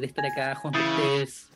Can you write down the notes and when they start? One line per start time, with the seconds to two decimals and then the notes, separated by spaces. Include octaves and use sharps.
0.18 G#5 G#6 A#6
0.74 C#3 E3 E4 D#6 G6 A6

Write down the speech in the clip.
de estar acá junto a ustedes,